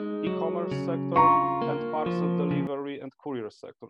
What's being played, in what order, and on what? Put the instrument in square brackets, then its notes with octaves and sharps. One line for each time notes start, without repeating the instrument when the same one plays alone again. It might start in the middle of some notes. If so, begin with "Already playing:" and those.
Already playing: [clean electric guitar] G#3 D#4
F#3
C#3
[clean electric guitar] F4 [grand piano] A#5 C#6
[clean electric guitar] A#3
F3
C#3